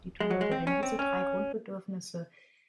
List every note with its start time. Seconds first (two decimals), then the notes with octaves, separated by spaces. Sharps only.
0.20 G#3
0.31 F#3
0.41 G#3
0.51 C4
0.67 C#4
0.83 C4
0.99 C#4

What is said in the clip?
die Toilette, wenn diese drei Grundbedürfnisse